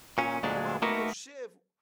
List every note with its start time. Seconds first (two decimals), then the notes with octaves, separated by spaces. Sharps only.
0.18 A#2 C#4
0.43 D2 A#2 F#3 G#3 D4
0.82 A3 A#3 D#4 F#4 A#4 B4